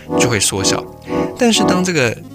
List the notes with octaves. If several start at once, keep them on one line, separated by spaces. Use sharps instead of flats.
F#2 E3 B3 D4 F#4
F#2 E3 B3 D4 F#4
F#2 E3 B3 D4 F#4
F#2 E3 B3 D4 F#4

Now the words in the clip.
就会缩小。但是当这个